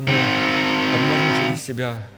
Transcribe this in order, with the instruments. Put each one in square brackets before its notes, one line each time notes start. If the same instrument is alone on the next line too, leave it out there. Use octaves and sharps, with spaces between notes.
[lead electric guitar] D#3 C4